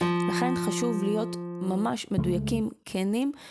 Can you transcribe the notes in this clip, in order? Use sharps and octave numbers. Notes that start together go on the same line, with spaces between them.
F3
C#2 G#3 A3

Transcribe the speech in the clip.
לכן חשוב להיות ממש מדויקים, כנים